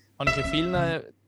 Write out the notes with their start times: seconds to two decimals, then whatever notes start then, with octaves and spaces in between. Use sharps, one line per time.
0.27 D#4 E5
0.44 C#4
0.74 C#3 C#4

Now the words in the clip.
habe ich in vielen